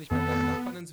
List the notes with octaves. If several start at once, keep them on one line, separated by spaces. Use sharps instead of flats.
F2 D#3 B3 C4 A4